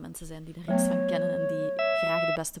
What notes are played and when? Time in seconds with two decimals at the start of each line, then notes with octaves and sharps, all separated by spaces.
0.68 F#3 A3 B3 C#5
1.79 E5